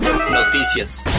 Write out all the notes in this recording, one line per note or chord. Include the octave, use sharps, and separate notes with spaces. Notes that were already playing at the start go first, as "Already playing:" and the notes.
D#4
G4
E5
G#4
F#5